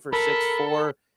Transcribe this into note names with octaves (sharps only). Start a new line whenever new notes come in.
A4 A#4 B5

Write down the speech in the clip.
for six four.